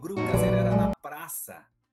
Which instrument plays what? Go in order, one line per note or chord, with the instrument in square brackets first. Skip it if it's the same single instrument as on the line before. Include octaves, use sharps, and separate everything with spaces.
[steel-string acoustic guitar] F2 D#4 F#4
[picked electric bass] A#1 F#3 [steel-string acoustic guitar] B4 D5
[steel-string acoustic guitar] G#3 A3